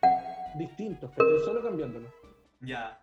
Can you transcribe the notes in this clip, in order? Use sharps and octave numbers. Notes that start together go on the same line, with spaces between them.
F#5
A#4